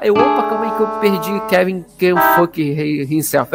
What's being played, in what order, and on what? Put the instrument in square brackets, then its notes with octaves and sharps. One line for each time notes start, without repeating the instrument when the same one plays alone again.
[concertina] A3 [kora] D4 G#4
[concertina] D#4 E4 G4